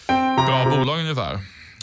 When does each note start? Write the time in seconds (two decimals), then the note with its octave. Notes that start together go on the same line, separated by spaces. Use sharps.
0.09 C4 G5
0.37 C3 A#5
0.66 C3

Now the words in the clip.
bra bolag ungefär.